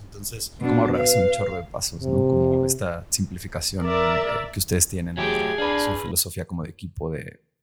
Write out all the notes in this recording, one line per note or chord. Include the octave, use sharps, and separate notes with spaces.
B2 D4
B4 F5
C3
A#4 D5 E5
F#3 A3 G4 G#4 G5 G#5
D4 G#4 B4 F5